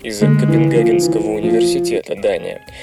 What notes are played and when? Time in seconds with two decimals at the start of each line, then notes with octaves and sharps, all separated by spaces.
0.20 D3 G#3
0.48 E3
0.75 F3
1.01 E3
1.43 F3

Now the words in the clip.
из Копенгагенского университета, Дания.